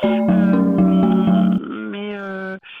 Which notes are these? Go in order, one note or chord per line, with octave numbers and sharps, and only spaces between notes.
A3 D5
F#3
C#4
F#3
A3
F#3